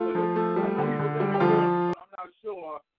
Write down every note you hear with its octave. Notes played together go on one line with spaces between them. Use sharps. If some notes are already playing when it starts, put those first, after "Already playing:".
Already playing: A3 F4
F3
A3
G3
D3
D3
G3
G4
D3 F3 F4